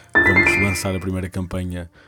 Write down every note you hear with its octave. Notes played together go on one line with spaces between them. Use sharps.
A6
B6
C7
D7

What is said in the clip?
Vamos lançar a primeira campanha